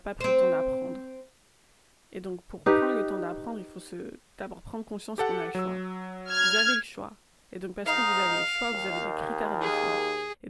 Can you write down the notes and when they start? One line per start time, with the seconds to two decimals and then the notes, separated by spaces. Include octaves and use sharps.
0.20 C4 C5
2.66 D#4 G4 B4
5.18 G4 A4 F#5
5.55 F#3 E6
6.30 F6 G#6
7.86 G#2 D#4 F5
8.72 D#2
9.62 G#4